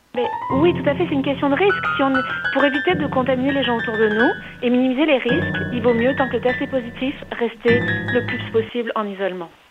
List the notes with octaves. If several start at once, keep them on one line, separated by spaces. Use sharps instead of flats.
G#5
A5
A#5
B5
F#1 F2 C3 A#5 C6
E6 F#6
D#6 F6
E6 F#6
F6 G6
F#6 G#6
G6 A6
G6 A6
G1 F2 D3 G3
G#6 A#6
G#6 A#6
G6 A6
A6
G#6
G6
F#6 G#6
G1 F#2 D#3 G#6
A6
F#6 G#6
B6
A#6
A6
G#6 A#6
A6 B6
A1 G#2 F3 A6 B6
A6
G#6 A#6
G#6 A#6
A6 B6